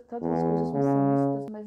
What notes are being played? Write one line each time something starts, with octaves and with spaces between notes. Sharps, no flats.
E2
C#3